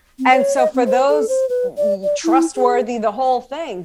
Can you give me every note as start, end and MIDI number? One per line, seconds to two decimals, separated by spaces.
0.19 0.28 60
0.31 0.53 73
0.57 0.67 75
0.74 0.83 60
0.86 1.02 72
1.09 1.25 69
1.29 1.48 72
1.49 1.66 71
1.77 1.93 74
2.03 2.16 74
2.24 2.45 64
2.56 2.81 68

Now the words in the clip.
And so for those trustworthy the whole thing.